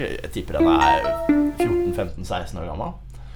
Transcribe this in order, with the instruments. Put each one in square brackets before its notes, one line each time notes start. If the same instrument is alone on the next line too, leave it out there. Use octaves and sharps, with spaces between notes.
[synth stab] E4
A#5
E5
D4
F4